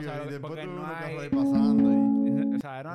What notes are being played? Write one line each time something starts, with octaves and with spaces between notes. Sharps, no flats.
C#4
A3
C#4